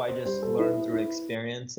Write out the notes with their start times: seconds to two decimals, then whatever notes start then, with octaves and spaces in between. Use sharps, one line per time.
0.09 C5
0.25 G3 C5
0.42 A4
0.59 E4 B4
0.93 E4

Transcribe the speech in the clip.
I just learned through experience